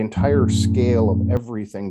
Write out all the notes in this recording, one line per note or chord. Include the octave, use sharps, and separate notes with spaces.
F#2 A2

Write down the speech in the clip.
entire scale of everything